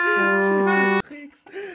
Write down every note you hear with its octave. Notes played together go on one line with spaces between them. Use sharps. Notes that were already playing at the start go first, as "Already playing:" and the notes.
Already playing: F4
G3
F#4